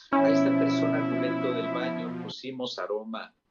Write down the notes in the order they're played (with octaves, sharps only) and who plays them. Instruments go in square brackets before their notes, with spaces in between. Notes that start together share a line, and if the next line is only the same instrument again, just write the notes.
[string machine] B2 F3 [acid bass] C#4 [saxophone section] E4